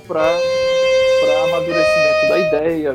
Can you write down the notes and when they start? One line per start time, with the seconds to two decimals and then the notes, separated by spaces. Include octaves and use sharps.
0.20 C5
1.71 D#5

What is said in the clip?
para para amadurecimento da ideia,